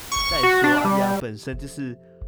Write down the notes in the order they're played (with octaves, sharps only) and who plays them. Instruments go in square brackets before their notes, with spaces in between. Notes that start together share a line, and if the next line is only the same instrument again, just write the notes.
[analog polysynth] C#6
F#4
D4
G3